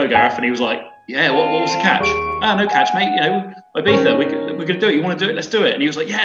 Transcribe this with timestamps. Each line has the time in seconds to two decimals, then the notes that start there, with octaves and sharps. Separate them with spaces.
0.15 G#5
1.29 C4 F4 A4 C5 D5 A5
2.00 D#2 G3 G#4 C#6 D7
2.67 F#5 G#5
3.01 F#5
3.88 D#3 C#4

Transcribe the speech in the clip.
go, Gareth?" And he was like, "Yeah." What, what was the catch? Ah, no catch, mate. You know, Ibiza. We, we're going to do it. You want to do it? Let's do it. And he was like, "Yeah,